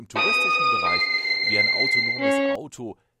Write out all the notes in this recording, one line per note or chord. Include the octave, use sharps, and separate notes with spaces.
D#6 D#7
C7
C#4 C#5